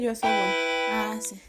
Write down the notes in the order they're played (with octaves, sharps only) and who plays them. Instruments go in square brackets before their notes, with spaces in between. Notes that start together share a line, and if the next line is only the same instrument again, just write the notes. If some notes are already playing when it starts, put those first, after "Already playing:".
[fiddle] E4 B4 [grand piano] G5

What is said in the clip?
yo a Sowan. Ah, sí.